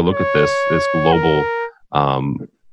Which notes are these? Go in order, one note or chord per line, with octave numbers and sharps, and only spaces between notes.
C#5
A#4